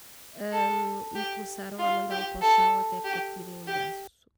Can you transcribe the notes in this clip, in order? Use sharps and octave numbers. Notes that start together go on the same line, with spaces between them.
A4
G4
F4
G4
A4
G4
G4